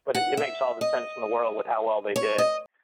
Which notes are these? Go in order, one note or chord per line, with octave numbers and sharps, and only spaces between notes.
F#5
E5
D#5
C#5
D#5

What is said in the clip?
But it, it makes all the sense in the world with how well they did